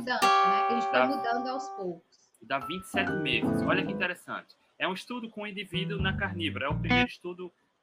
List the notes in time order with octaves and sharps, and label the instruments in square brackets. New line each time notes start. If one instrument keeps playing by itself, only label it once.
[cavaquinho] G4 C#5 F5
[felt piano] E6
F#2 B3 F5 G6
D#3 G4 F#6
F2 A2 C#3 E3 A3 B3
D#3 F3 A#3 C#4 D4
G#1 B4
[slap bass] E3
G1 D2
G2
A#1 D#3
[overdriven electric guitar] B3